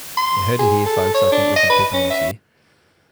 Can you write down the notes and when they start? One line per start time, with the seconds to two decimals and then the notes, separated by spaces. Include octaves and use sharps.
0.17 C6
0.59 G#4
0.86 A4
1.14 C#5
1.32 D4
1.56 D#5
1.70 B4
1.93 C#4
2.10 E5